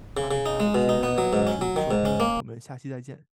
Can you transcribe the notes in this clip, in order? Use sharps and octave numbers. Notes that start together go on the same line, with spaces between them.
C#3
C#3
D#4
G#3
B2
D#4
B3
F#3
G#2
C#4
F#3
D#3
G#2
C#4
A#3